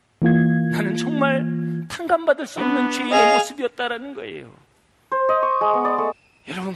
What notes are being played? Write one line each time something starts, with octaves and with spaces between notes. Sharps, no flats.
E3 A#3 F4 G#6
B3 D4
G#4 D#5 F5 F7
C5
D#5
C#6
G#3
B3
D5
A3